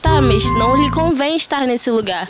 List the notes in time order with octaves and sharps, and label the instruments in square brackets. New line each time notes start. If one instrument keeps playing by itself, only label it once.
[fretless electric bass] C2 G2 [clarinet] G4
[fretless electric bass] A1 B3 [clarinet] C6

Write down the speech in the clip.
Tá, mas não lhe convém estar nesse lugar.